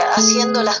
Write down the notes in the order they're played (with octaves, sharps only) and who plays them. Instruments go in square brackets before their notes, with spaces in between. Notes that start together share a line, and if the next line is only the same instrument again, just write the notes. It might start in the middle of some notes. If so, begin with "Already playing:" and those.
Already playing: [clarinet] G#4
[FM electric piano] A3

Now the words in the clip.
haciendo las